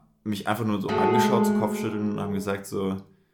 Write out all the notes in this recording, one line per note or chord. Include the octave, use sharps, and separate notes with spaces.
G#3 A3 F#4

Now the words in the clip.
mich einfach nur so angeschaut, zu Kopfschütteln und haben gesagt so,